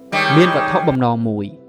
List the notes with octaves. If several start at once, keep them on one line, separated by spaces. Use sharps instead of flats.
D#3 G3 G#3 D#4 G4 C#5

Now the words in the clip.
មានវត្ថុបំណងមួយ